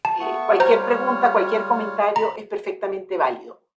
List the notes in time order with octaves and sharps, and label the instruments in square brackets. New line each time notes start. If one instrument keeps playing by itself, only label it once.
[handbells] A5
[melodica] A3 B3 C#6
[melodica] G3 F4 C#5 [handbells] C5 A#5
[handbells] A#5 [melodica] B5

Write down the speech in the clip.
eh, cualquier pregunta, cualquier comentario es perfectamente válido.